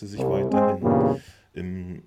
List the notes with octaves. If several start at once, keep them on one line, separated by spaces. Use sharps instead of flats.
C2
G#3 C4 G#4
E2 G2 A#2 C#3 G3 A#3